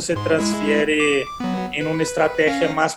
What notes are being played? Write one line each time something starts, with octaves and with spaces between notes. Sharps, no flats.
G#2 C6
G#3 E4
D6
F#3 B3
B4
C#4 F5 A#6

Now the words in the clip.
se transfiere en una estrategia más